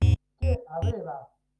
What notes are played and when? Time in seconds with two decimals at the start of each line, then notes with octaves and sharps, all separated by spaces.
0.02 E2 G#2
0.42 E2
0.82 F#2